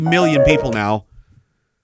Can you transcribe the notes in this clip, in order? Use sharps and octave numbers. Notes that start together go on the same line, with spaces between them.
F#5
D#5
C#5
A#4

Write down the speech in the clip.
million people now.